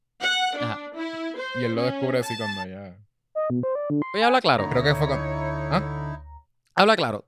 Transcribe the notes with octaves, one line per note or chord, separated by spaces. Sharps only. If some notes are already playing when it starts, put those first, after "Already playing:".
F#5
D4
E4
C5
C#4
A5
D#5
B2
C5
D5
D3
C6
G#5
D2 D3 D#4 E4 C#5 A#5